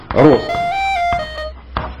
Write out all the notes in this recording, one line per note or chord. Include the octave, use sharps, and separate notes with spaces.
F5
D#5
F5
G5
F5
D#5
D#5